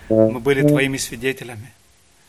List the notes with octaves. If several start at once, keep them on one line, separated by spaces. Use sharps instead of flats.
A2
D3